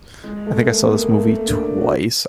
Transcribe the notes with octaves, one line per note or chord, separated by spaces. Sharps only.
G#3
A3
A#3
B3
A#3
A3
A#3
D4
F#4